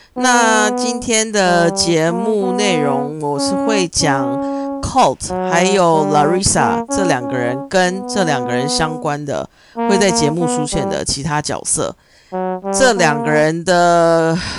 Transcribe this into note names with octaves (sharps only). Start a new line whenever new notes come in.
B3
G3
A#3
B3
C#4
C#4
F#3
G3
A#3
C#4
C#4
B3
A#3
A#3
B3
G3
F#3
G3
A#3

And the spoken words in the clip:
那今天的节目内容，我是会讲 Colt 还有 Larissa 这两个人跟这两个人相关的 会在节目出现的其他角色。这两个人的